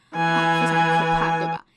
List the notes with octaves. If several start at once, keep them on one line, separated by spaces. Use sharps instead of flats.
E3 G#5